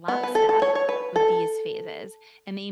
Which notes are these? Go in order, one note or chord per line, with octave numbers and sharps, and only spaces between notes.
B3
B4
A4
A4
C#5
C#5
B4
A4